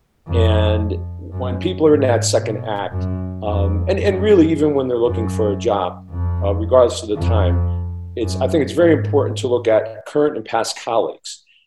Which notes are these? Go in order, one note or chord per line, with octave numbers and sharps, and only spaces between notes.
F2
F#2
G#2
B2
F#2
F2
F#2
F#2
F2
F2
F#2
G#2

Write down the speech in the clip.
And when people are in that second act, um, and, and really even when they're looking for a job, uh, regardless of the time, it's, I think it's very important to look at current and past colleagues